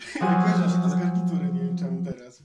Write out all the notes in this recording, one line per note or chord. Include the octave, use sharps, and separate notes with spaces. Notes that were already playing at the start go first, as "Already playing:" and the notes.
F3 F#3 F#5 G#5